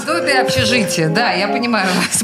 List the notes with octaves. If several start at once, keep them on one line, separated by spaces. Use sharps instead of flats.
A#2 C5
G3 C#4
A#2
G3 C#4
A#2
G#3 C#4
A#2 C#5
D#5
G#3 C#4 G5
F5
A#2 C#5
G#3 C4